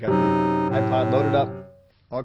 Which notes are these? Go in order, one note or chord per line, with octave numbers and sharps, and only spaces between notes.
F#2 C3 D#4
A2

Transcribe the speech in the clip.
got the iPod loaded up, all